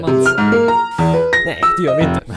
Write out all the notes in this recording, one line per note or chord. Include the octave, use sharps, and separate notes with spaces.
C3
F6
G#2
A#3
A#5
E2
B4
A#6
E6
D#5
F1